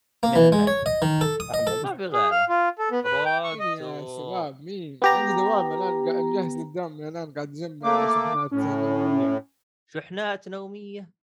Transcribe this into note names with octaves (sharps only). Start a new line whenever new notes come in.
A#3
E3
G#3
C#5
D#5
D#3
A4
D#6
D#5
A4
G#4
F5
F4
A4
B3
B4
G5
C#6
D#5
B3 G4 A#5
A3 A#3 D6
A2 C#4